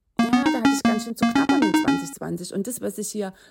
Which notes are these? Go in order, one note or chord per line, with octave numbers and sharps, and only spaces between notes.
A#3
B3
D#4
C#4
A#3
A#3
C#4
C#4
D#4
D#4
C#4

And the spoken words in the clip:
ja, da hatte ich ganz schön zu knabbern in 2020. Und das, was sich hier